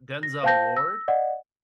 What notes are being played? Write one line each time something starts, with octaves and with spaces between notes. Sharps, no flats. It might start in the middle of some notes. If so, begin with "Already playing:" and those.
A#6
C5 F5 G5 A5 G6 A#6
E6 A#6
D5 D#5 F#5